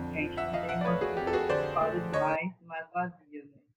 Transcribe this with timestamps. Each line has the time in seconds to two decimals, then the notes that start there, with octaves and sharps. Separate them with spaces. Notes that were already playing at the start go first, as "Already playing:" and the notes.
Already playing: F2 D3
0.21 F3
0.37 E5 F#5
0.53 F3 D#5 F5
0.69 E5 F#5
0.81 D5
0.84 A3 B4 C#5
1.01 F#4 G#4
1.17 F2 G4
1.27 A4
1.33 F#4 G#4
1.49 D3 C5 D5
1.81 A3
2.12 D3 C#5 D#5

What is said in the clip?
Que a gente não tem uma vida ocupada demais, mas vazia, né?